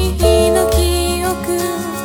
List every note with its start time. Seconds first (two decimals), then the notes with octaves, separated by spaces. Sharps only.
0.23 A4 E5